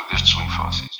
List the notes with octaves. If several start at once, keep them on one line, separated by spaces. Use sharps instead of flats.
F1 G3
C3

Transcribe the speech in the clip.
destes linfócitos.